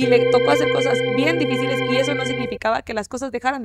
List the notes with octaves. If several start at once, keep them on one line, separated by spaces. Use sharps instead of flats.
C3 A#4 B4 G5 C6